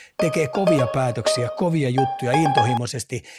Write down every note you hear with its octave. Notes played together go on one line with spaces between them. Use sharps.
D#5
F5
D#5
C#5
D#5
G5
G#5
G5
G#5